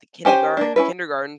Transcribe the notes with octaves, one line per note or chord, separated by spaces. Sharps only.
C#4 G4 C5 F5 G#5
A#3 D4
C#4 E4 B4